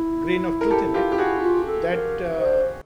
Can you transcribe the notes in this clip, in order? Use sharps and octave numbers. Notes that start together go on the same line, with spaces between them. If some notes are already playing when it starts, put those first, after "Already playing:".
Already playing: E4
A#4
G4 A4
F4 G4
G4
F#4 G#4
F4
A4
A#4
C5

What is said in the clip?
grain of truth in it that uh,